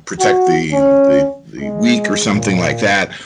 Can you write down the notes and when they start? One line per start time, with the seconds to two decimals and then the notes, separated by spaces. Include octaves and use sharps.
0.20 F#4
0.72 C#4
1.60 G#3
2.28 A#2